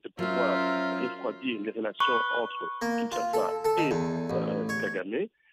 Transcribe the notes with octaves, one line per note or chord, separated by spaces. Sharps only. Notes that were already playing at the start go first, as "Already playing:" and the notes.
F#3 C#4 F4 A#4 C5 E5
B4 C#6
A#3
F4
A4
A4
D#3
E2
A1
C#5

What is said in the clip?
de pouvoir refroidir les relations entre Kinshasa et euh, Kagame.